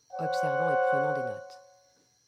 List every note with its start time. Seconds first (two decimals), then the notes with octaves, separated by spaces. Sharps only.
0.14 C5 C#5 F#5